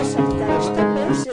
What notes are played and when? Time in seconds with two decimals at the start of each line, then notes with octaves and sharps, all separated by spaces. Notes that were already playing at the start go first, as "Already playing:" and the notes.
Already playing: G#2 C#3
0.18 C#3
0.49 D#4
0.79 G#3
1.09 C#3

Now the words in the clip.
els sanitaris la... també els sí,